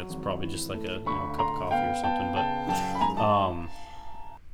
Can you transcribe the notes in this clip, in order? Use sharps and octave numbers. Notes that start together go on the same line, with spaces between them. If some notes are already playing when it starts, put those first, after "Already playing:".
Already playing: F#3
G#1
E3
A3
D2 B5 C#6
D2 A#5 C6
B3 F5 G5
B3 G5 A5
C#3 G5 A5
F#2 G5 A5
B5
G#2 G#5 A#5
A5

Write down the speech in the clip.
It's probably just like a you know cup of coffee or something. But, um,